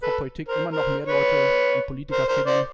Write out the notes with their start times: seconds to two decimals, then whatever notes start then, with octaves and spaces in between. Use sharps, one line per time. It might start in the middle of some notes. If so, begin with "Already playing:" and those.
0.02 A4 B4
0.48 A#4 C5
0.72 A#4 C5
1.06 B4 C#5
2.11 A#4 C5
2.28 A#4 C5
2.46 C5 D5